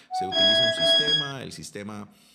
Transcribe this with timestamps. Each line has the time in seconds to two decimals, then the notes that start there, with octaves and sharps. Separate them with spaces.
0.11 F#5
0.29 F#5
0.34 E5 G#6
0.80 G#6